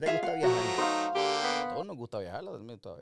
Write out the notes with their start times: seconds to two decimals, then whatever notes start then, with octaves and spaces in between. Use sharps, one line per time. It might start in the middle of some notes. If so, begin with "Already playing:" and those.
0.06 F4 G#4 E5 F5
0.23 F5 F#5
0.43 F3 F#3 A3 F#4 A#5
0.78 D#4 C5 F5
1.15 D3 A#3 G4 G5
1.43 B3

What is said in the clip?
te gusta viajar a todos nos gusta viajar, a mí viajar.